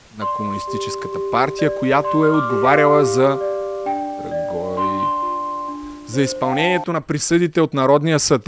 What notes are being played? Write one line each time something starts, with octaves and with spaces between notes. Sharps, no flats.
D5 C6
G4
G4
D5
D5 C6
F6
D6
G4
F5
G4
D5
D4 G5
D5
D4 C6
C6
F4
D4
C5
F5
G5
D4 A5